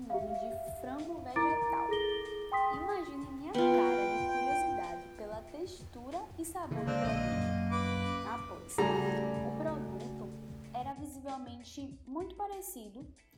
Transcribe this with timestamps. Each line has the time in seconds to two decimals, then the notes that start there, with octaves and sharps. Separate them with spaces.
0.10 G4 E5 F5
1.36 E4 A#4 A#5 D6 A6 D7
1.89 G#4 A4 A#6 G7
2.52 G5 C6 D#6 B6
3.54 B3 F4 G5
6.71 C#3 E3 A#3
6.87 D3 G#3 C4 D4
7.04 A#1 D#5
7.31 F#2
7.72 B4 D6
8.78 C#3 G3 A3 F#4 A4 D5 G#5 A#5